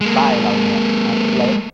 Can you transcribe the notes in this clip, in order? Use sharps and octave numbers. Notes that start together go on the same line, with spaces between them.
G#3 A#3